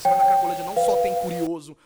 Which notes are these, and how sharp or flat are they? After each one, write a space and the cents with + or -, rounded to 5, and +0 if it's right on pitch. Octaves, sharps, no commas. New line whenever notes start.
C#5 +0 G5 +0
B4 +0 F5 -5